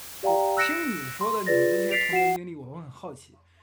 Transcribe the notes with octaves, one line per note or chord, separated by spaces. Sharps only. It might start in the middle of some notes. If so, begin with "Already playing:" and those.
G4 D5 F5 G5 A#5
E6 F#6 A#6 C#7 D7 E7
C6
F4 G#4 B4 D5 A6 A#6
A6 B6 C7 D7 F7
F#4 F#5 C7 E7